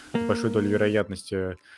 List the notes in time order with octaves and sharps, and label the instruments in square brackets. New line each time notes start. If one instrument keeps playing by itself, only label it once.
[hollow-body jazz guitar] A#3